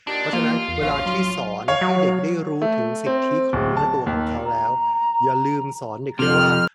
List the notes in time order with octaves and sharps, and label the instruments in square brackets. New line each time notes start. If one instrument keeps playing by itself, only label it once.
[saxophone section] A#2 D#4 G4 [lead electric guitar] D4
[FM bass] A#3 [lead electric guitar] F4
[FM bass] E2
[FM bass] A1 [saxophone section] D2 C#4 F5
[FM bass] F#3
[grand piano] C#5 F5
[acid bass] F#3
[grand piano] A3
C4
D1
A5
D#2
[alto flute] A#5
[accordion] F2 F6 [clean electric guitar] C3 F3